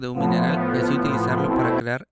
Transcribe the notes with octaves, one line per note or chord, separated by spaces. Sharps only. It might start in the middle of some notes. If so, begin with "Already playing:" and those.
A2 F3 B3
B2 A3 C4 E4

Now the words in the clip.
de un mineral y así utilizarlo para crear